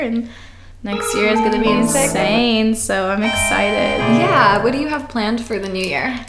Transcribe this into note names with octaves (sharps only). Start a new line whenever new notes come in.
G#4 A#4 E6
A#4 G5 A5
E3 A3 D4 D5 C6
F#4 D#5 G5
G#3 E5 G5 A#5
B2 D3 A3 E4 G#4 C5 D5
F3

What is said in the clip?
and next year is gonna be Music. insane. So I'm excited. Yeah. What do you have planned for the new year?